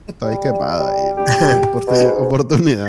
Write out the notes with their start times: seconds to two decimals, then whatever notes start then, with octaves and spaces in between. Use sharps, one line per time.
0.24 G3
0.79 G3
1.17 G4
1.87 B2
2.04 G#2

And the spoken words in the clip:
está ahí quemada ahí, ¿no? oportunidad.